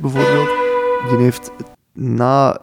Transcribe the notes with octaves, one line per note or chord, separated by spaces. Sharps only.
B3 D4 B4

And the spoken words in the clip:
bijvoorbeeld, die heeft na